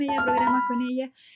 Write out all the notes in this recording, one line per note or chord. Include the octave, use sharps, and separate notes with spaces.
A5
F6
A5
A#5
B5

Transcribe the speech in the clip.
ella, programas con ella.